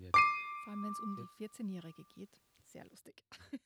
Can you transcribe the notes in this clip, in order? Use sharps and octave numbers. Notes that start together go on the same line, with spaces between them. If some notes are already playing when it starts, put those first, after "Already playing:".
D6 C7 D#7